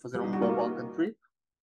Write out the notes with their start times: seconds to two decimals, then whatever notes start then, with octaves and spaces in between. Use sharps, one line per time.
0.15 G3
0.24 D#4
0.33 F#4
0.42 A#3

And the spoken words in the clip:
fazer uma Balkan Trip.